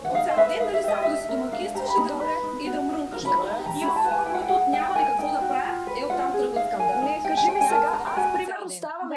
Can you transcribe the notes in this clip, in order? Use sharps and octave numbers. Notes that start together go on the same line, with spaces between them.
F#5
D#4 F5
D#5
B4 E5
D#4 F5
E5
G4 D#5
D4 E5
A#4
D4 F5
G4 A#5
B5
D#4 A#5
B4
D#4
F#4
D#4
A#4
B5
D#4 A#5
A#5
G4
A#5
E4 B5
A5
B4
G#5
E4 G5
F#5
G5
G#4 F#5
D#4 G5
A#4 G#5
D#4 G5
F#4
F4
B4
F4 F#5
G#4
D#4 F5
A#4 G#5
D#4 G#5
G4 G5
G#5
D4 G5
G#5
A#4 A5
D4 A#5
G5
F#4 G#5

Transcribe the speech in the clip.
по цял ден, нали само да си домакинстваш и да, Добре. и да мрънкаш, Добре. докато С- има хора, които нямали какво да правят, е оттам тръгват скандали. Не, кажи ми няма сега, да аз примерно ставам Да.